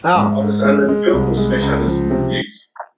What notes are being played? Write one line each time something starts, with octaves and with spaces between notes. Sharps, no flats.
G#2
G#2
G#3
G#3
C2
G#3
C#2
F3
C3